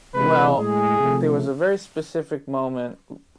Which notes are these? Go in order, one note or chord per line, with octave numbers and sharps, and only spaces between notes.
C3 E3 G#3 B4
A2 G#3 G#4
C3 F3 A3